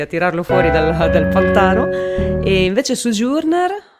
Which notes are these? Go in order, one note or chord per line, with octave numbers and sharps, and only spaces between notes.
C3 B4 E5 G5
C#2
C#2 F#2 C#5
F#4 C#5
D#1 D#2 G3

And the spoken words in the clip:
a tirarlo fuori dal, dal pantano. E invece Sojourner,